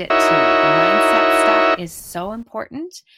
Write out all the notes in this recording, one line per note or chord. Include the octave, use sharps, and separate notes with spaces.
D#4 E4 F#4 A#4 C#5 E5